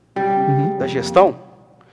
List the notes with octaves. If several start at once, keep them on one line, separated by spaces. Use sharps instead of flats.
C#3 G3
C#3
G#3
F2
A#3